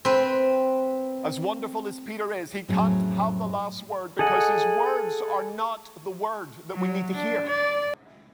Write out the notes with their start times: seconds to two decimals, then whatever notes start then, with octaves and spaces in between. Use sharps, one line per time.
0.05 C4 B4
2.68 F2 A2 F#3 C#4 G#4
4.19 G#4 A4 D#5 F#5
6.72 F#3
7.14 D4
7.47 D5